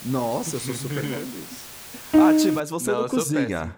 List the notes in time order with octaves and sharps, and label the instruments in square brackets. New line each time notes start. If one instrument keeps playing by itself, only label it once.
[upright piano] D#4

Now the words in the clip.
Nossa, eu sou super bom disso. Ah, Ti, mas você não, eu sou péssimo, cozinha.